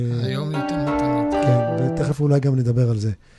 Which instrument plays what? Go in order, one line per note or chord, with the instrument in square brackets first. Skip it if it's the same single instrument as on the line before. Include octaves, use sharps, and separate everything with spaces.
[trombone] G3
[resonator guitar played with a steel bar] C#4 G4 [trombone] D4
[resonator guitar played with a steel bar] A3 A#3 A4
G4 D5
[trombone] E3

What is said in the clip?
היום יותר מתמיד. כן. כן, ותכף אולי גם נדבר על זה.